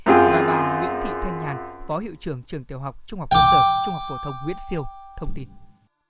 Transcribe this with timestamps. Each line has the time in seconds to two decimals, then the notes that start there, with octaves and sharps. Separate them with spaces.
0.06 F#2 C4 F4 G#4 G5
3.32 G5 D6